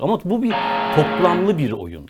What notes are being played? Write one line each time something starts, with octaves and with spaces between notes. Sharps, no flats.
A2 G#4 C#5 F5 A5 A#5